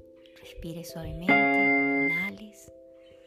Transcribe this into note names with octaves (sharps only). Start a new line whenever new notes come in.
C#4 G#4 F5 C7